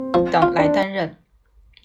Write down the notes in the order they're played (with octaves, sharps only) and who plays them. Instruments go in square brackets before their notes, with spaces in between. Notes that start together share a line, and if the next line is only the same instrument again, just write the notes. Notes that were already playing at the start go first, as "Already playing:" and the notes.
Already playing: [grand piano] C4
[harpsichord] F3
F4
[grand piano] D4